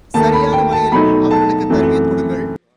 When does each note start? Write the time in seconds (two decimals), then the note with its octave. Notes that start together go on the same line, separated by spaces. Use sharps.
0.14 D#2 D#3 A3 A5
0.33 B5
0.53 G5
0.72 A5
0.92 B2 F#3 A3 D#4 B5
1.31 A5
1.70 F#2 E3 A3 C4